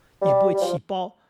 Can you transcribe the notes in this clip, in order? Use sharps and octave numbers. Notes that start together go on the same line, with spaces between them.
G3
G3
F3